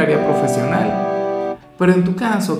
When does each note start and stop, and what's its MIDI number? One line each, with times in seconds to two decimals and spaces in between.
0.09 1.52 55
0.09 1.52 59
0.09 1.52 64
0.09 1.52 67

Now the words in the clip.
área profesional. Pero en tu caso,